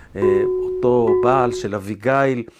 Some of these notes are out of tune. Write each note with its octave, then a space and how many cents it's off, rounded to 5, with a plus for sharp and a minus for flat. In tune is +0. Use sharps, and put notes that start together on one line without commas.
F#4 -5
F#4 -10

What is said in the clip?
אה, אותו בעל של אביגיל,